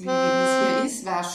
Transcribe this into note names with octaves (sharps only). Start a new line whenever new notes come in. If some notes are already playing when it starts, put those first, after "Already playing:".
C4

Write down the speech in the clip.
wie, wie es hier ist, war es